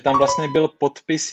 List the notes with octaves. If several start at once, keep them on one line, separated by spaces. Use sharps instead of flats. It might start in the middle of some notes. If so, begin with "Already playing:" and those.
A#5
C#6
C#5
B5